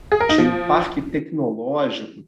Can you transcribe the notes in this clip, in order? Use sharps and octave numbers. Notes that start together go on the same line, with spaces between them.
G#4
A#4
D#4
F3